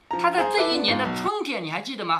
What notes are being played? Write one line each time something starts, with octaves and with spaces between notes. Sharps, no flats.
F3 A#5
G#4 C5 G#5 A#5
A4 B4 E5 D6
B3 D4
G#2 F4
B1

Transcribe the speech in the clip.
他在这一年的春天，你还记得吗？